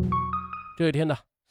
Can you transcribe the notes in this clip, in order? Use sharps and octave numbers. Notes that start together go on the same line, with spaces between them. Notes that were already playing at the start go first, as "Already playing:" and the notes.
Already playing: E2 B2 F#3
C#6
D#6
D#6